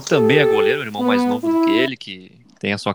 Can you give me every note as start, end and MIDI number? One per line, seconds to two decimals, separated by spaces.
0.11 0.76 67
0.11 0.76 69
0.99 1.34 59
1.44 1.84 64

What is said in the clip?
que também é goleiro, um irmão mais novo do que ele, que tem a sua